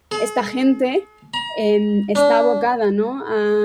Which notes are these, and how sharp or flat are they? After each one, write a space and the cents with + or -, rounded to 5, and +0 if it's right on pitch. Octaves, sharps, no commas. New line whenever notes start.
G#4 +45
A#5 +35
D4 -30